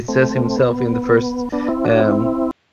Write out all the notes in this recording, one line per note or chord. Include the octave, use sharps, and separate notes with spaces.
A3 C4
B3
B3 D4
C4 E4
D4 F#4
C4 E4